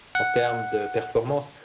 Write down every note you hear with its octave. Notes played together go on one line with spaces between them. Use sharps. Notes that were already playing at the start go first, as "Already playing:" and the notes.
F#5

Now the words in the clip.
en termes de performance.